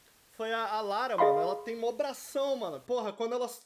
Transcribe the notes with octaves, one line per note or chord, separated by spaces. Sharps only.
G#4 D#5 F5 B5 C6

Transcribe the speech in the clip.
foi a, a Lara, mano. Ela tem uma obração, mano. Porra, quando ela.